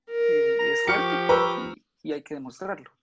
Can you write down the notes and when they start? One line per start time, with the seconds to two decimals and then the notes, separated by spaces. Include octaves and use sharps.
0.11 A#4
0.59 A#5
0.87 F3 G4 C#6 F6 C#7
1.29 B4 A#5 C#6 E6